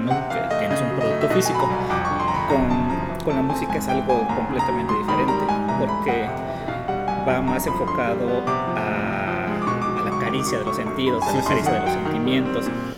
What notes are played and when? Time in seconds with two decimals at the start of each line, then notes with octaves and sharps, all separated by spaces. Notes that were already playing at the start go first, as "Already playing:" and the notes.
Already playing: C4
0.10 C3 F#5
0.30 E3 F5
0.50 A3 D#5
0.70 C#3 D#5
0.90 F#3
1.01 D#5
1.10 A3
1.21 E5
1.30 B2 D#5
1.45 G#5
1.50 F#3 B5
1.60 A#5
1.70 C2
1.90 F2 D6
2.05 C#6
2.10 D3
2.20 C6
2.28 G1 A#5
2.35 B5
2.50 F#2 A#5
2.70 C#3 A5
2.90 F3 A#5
3.09 E3
3.30 A3 A5
3.49 C4 G#5
3.69 G#2 G#5
3.89 E3 G5
4.09 A1 G#5
4.29 D#2 A#5
4.49 C#3
4.59 A#5
4.69 F#3
4.88 G#2 C6
5.08 D#3 B5
5.28 G3 A#5
5.49 G#2 G#5
5.68 E3 A#5
5.88 A3 B5
6.08 F2 F#5
6.28 C3
6.48 E3
6.68 B2 F5
6.88 G3 F#5
7.08 C2 G#5
7.28 F#2
7.47 D3 A#5
7.68 F3 B5
7.88 D3 C6
8.07 G3
8.28 B3
8.47 C3 D6
8.67 F3
8.87 D2
9.07 C3
9.27 F3
9.48 G#3
9.62 D6
9.67 B2 C#6
9.82 D6
9.86 F#3
9.97 D6
10.07 C#2 C#6
10.26 D#3 D6
10.40 D6
10.46 F#3 C#6
10.66 A3 C#6
10.86 F#2 C#6
11.06 D3 B5
11.22 G#5
11.26 G3 A5
11.46 F#2 C6
11.66 D#3 F#5
11.86 F#3 G5
12.05 D#3
12.26 G3
12.45 C4
12.66 A#2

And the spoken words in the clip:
¿no? Tienes un producto físico. Con, con, la música es algo completamente diferente, porque va más enfocado a, a, la caricia de los sentidos, a la caricia de los sentimientos.